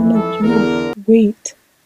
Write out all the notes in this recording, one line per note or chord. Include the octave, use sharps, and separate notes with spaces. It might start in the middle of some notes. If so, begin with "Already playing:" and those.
Already playing: F2 E3
A4
E2 D3 A#4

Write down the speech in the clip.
I'm like, yo, wait.